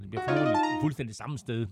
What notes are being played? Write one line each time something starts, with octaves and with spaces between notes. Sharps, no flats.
F#4
D#4 F4 C#5
D5
D#5
A5
A#5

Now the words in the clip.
Det bliver formodentlig fuldstændig samme sted.